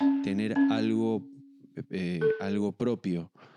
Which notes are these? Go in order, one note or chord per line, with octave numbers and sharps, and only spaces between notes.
C#4
C#4
A4